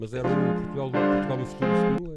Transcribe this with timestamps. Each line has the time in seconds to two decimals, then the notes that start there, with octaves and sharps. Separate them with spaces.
0.24 F3 G#3 D4 F4
0.93 D3 G3 D4 F4 C5
1.62 F3 G#3 C4 F4 C5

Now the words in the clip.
Mas era o Portugal, Portugal e o futuro do Spínola?